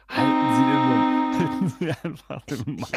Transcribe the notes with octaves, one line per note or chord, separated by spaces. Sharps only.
C4 D#4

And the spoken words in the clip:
Halten Sie den Mund. Halten Sie einfach den Mund.